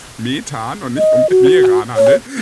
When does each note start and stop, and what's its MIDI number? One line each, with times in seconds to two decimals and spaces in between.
0.97 1.29 75
1.30 1.78 66
1.96 2.14 73